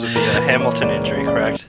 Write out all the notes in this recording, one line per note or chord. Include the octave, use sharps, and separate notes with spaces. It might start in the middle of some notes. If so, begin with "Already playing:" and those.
Already playing: A#2
E3 A#4
B4
A#3
C#5
C#2 D5
C#5
C#3
D5